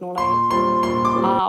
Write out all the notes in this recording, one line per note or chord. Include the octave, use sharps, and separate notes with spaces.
A#2 C6
G3 C4 F4 C6
A#2 C6
D6
G3 C4 F4